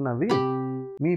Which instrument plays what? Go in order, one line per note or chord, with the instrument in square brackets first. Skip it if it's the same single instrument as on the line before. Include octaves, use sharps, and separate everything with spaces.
[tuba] C3 [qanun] G4 B5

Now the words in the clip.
నవ్వి మీ